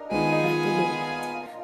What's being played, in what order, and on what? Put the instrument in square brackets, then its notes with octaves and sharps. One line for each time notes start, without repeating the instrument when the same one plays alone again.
[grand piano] D#3 G#3 [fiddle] B3 G#5 [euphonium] F4 [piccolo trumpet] G#4